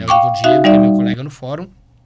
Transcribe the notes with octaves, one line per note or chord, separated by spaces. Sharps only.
F5 G5 C#6 D6
D#4 F#4 E5 F5
G3 D#4 D5 E5